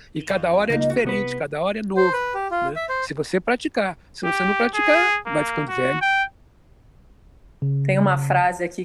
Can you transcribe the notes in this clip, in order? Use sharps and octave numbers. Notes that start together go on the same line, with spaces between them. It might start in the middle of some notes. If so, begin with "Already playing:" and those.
F2
C#2 A#3 D#4
F#4
C2 B3 B4
C5
B4
G4
F4
E5
C5
G4
G#4
A#3
F#4
G5
C#3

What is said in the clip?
E cada hora é diferente, cada hora é novo. Né? Se você praticar. Se você não praticar, vai ficando velho. Tem uma frase aqui